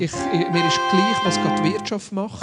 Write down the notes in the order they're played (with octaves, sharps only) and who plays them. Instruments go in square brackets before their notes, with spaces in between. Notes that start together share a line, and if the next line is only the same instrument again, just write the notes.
[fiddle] C#4 G4 [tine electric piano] F4
[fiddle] G4 G5 [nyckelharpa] C5
[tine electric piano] G#2 F4